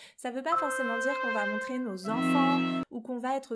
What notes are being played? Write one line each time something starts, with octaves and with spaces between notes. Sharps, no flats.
C5 E6
D#3 F3 C4 E5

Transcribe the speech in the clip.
Ça ne veut pas forcément dire qu'on va montrer nos enfants ou qu'on va être